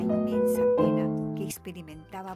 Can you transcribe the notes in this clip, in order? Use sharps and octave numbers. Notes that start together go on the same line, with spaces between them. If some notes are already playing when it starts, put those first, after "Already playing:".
Already playing: A2 F#3 B3
D#5
B4
B4
D#3 A3 C5